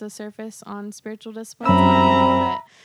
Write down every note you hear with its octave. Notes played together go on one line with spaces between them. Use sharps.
F#2 C4 E5 A#5 B5 E6